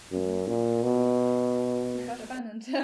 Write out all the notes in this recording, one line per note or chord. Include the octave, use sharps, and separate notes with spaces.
F#2
A#2
B2